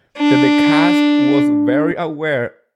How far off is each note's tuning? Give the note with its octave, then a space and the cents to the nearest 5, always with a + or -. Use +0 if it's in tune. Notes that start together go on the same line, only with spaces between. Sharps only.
D4 +0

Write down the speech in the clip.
that the cast was very aware